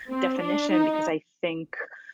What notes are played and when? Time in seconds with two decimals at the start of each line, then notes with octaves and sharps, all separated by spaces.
0.09 C4
0.40 D4
0.71 D#4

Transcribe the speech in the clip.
definition because i think